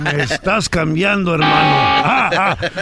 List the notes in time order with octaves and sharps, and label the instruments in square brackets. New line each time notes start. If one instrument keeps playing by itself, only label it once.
[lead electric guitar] C#4 G4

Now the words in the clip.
me estás cambiando, hermano. Ah, ah,